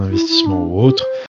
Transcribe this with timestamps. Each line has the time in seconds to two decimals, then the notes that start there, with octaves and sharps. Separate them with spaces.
0.11 E4
0.29 E4
0.46 D4
0.81 G4
0.99 C5